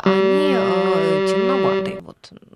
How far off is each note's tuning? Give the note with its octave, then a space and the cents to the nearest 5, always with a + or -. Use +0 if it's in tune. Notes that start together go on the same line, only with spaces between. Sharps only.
G3 -35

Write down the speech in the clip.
они э, темноватые. Вот.